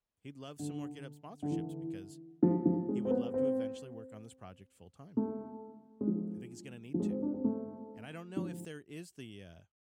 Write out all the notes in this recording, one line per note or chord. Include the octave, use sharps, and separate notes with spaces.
D3
D3
E3
F3
F3
G#3
C4
B3
C4
A3
G#3
F3
F3
G#3
C4
D4
C4
A3
F3